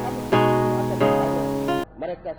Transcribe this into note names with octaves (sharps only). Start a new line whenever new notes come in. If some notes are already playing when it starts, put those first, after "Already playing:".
Already playing: B2 G#3 B3 D#4
B2 G#3 D#4 F#4
C#3 G#3 D#4
F4